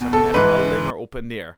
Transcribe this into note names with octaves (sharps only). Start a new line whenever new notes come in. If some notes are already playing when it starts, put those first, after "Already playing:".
Already playing: E2 B2
A4
G#2 E3 B4